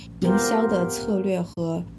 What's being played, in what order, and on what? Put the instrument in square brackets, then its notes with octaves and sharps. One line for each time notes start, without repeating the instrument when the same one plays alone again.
[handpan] B3 F4 G4 A#4 C5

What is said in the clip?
营销的策略和